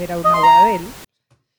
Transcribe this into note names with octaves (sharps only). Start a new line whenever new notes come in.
D#5
C6
A#5